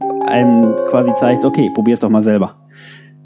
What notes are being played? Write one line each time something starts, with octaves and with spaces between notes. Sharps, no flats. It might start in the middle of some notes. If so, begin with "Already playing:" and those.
C#4 G4 G5
G#5
C#5
C4 F4 G#4 C5
C#5
C5
G#5
C#4 E4 G#4